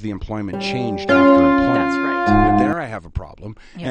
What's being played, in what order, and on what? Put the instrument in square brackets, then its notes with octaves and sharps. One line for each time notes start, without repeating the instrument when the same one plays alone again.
[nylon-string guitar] G3
[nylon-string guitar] C#4 [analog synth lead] F4
[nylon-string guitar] G#2